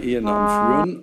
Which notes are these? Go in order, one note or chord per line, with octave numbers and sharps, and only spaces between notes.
G#3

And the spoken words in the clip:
Ehenamen führen